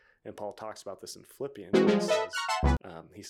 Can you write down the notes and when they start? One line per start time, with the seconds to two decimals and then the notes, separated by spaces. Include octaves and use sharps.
1.73 E3 G#3 A#3 C4 F#4
1.86 F3 G3 G#3
2.08 A4 B4 D#5 E5
2.33 A#5 C#6 F6 F#6
2.48 E5 F#5 A5 C6 E7
2.63 C#2 E3 F#3 B3 B4